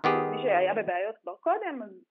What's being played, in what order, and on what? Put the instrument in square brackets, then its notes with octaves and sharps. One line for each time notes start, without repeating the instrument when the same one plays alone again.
[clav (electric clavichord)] D#3 B3 G4 G#4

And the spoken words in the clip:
זאת אומרת מי שהיה בבעיות כבר קודם אז